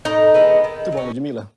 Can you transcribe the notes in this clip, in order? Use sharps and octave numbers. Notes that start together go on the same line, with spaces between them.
A2 D#4 D#5
E3 G#3 B3
D#3
F#3 C#4